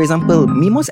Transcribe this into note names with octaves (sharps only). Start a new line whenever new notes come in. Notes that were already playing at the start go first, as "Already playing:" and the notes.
Already playing: C6
D#3 G#3 C4
C3 D#6